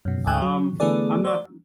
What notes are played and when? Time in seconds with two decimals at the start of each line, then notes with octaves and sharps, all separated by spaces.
0.05 F#2 B2
0.27 D2 G#2 G5 G#5 E6 F#6
0.42 F#3
0.80 D3 E3 A3 B3 G#4 D5
1.25 C5 D5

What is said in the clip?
Um, I'm not